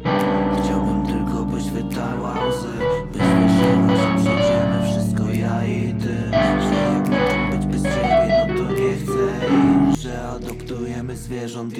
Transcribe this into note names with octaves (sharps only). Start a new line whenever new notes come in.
C#3 G3 D4 B4
A4
B4
B4
A2 F#3 C#4 E4 B4
B4
B4
C#5
C#5
D5
D3 G3 B3 E5
D5
C#5
B4
C#5
C#5
D5
F#5
E5
E5
F#4
G4
G4
B4
D3 G3 C#4 A4